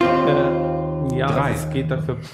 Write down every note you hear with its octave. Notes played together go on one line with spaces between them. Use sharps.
D#2 C4 F4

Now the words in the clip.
Äh, ja, drei. Also es geht dafür,